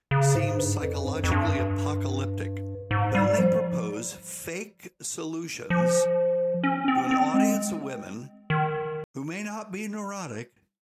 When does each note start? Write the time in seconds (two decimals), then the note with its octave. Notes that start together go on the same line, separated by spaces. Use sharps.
0.11 C#3
0.35 G#2
0.58 G2
0.82 F2
1.04 G#2
1.14 G2
1.24 F2
1.32 G2
2.91 G#2
3.15 G3
3.38 F3
5.70 F3
6.63 C#4
6.88 C4
7.11 C4
7.34 G#3
8.50 D#3